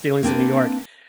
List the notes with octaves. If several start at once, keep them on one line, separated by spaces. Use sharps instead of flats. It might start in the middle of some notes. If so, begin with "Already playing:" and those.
A#3 C4 D4 B4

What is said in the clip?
dealings in New York.